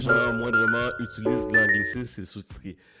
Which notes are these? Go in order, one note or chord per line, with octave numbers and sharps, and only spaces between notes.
F#4 A4 C#5 F6
F6
F#6
D#4 F#4 A4 C#5
A6
A#6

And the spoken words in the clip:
gens moindrement utilisent de l'anglicisme, c'est sous-titré.